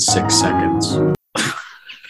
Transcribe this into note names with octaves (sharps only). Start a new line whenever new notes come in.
G#2 F#5
E3 A#5
F#2 G#5
E3
G#2
D#3 F#3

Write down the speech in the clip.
six seconds.